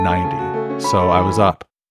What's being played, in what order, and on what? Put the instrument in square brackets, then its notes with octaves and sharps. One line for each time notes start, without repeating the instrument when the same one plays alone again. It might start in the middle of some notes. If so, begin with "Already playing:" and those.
Already playing: [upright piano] A3 [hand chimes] A5
[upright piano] C#4
C#3
F#4
A3
C#4
[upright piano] C#4 [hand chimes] B5
[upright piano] A4
E3
E3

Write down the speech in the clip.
90. So I was up,